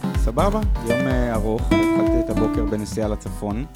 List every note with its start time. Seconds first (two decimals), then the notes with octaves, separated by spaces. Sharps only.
0.90 D5
1.71 E4
2.37 D4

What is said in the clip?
סבבה, יום uh, ארוך, התחלתי את הבוקר בנסיעה לצפון.